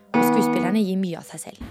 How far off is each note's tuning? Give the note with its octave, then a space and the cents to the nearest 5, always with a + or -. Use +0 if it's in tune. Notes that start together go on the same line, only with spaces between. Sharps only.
D#3 +45 B3 -30